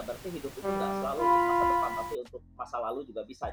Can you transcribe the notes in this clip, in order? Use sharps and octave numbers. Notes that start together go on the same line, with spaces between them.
G3
F4 B5